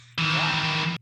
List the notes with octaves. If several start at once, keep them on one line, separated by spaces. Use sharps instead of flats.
D#3 E3